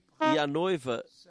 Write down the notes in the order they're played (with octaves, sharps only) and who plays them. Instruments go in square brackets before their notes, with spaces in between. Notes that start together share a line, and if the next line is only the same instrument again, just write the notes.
[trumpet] D#4